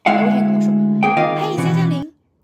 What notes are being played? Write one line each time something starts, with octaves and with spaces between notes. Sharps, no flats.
D2 G#3 E4 F5 F#5
A#3 G#4 G5
D#3 A#3 F4 D#5 F5
B2 E3 C#4